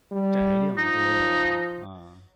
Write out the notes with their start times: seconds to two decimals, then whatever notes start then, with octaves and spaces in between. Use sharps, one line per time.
0.12 G3
0.77 F3 D#4